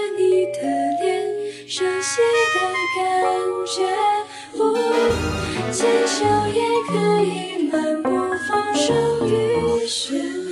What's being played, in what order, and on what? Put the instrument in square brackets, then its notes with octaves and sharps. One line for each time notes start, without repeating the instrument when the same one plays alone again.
[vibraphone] G#4
D5
F5
G#4
[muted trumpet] C#4
D#5
C6
[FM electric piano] A#4 C#5 G#5 D6 E6
[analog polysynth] G5 A5
D4 G#4 A#4 B4 D#5 E5
G#1 E2 B2 G3 D#6 F6
A#2 A3 B3 A4
A3 C#4 D4 F#4 G4
A1 G#2
[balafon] C#6
F3
F#4
[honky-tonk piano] D#5
C4
G#6
G#4
D4
D2
A#2
E2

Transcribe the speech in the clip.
你的脸，熟悉的感觉，不牵手也可以漫步风霜雨雪，